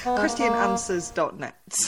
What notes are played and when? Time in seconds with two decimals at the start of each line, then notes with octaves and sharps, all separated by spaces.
0.05 B3
0.16 G#3
0.28 A#3
0.39 A#3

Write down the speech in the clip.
ChristianAnswers.net.